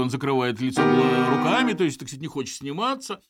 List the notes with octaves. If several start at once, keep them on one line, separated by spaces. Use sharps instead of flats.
D#3 B3 G4 A#4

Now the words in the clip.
он закрывает лицо руками, то есть, так сказать, не хочет сниматься.